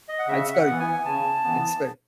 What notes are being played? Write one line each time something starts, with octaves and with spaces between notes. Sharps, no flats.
D#5
F#5
C#3 E5
E5
F#5
E3 B3
G#5
C#3 A5
E3 B3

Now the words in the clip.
Elle a disparu. Elle a disparu.